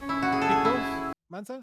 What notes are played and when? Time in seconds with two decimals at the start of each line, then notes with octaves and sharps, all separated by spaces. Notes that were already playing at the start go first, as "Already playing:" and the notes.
Already playing: C#4
0.09 E4
0.22 F#4
0.32 G#4
0.42 A4
0.51 G#4
0.65 E4